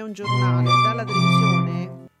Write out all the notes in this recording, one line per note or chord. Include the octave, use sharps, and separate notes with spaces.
B2 C6
D6
C3 F3 D6